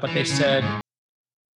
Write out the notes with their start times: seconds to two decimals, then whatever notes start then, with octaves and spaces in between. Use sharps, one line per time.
0.07 E3
0.30 C#3
0.47 A2
0.61 G#2